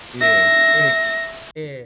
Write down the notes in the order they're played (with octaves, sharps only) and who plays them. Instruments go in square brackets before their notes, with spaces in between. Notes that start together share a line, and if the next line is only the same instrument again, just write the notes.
[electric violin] E5 A#6